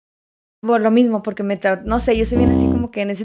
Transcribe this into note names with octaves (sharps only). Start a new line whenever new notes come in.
A#1
A#1
C2 F2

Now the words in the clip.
Por lo mismo, porque me no sé, yo soy bien así como que en ese